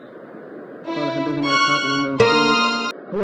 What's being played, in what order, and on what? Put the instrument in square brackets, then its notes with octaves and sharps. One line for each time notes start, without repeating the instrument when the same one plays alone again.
[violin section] E4
C#6 F6 F#6
[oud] A#3 [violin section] C6 D#6 F6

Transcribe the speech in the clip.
قال حدثنا إسحاق بن منصور. هو